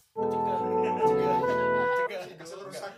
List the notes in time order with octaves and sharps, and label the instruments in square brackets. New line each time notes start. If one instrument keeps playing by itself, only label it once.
[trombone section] E2 B2 G#3 B3 A4
G#2 F#3 B3
D#2 C#3 F#3 B3 A4
E2 B2 A3 B4